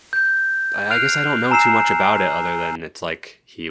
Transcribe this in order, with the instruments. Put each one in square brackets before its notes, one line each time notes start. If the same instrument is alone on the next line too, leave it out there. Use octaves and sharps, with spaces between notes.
[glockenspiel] G6
F6 F#6 C7 D7 F7
G#5 A#5 E6 C7 E7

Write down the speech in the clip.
I, I guess I don't know too much about it other than it's like he